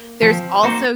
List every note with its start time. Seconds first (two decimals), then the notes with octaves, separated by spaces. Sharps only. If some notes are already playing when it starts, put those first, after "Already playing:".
Already playing: A#3
0.22 F3 C4
0.63 A#3 D#4 F#4 C5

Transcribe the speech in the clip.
there's also